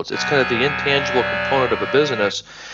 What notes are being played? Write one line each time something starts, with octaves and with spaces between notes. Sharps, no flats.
E2 B2 F#3 B4
D5
A#2 F#3 D5